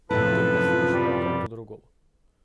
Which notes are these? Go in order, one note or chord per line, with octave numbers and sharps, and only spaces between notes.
F#2 A2 C3 F3 E4 A4 B4
G3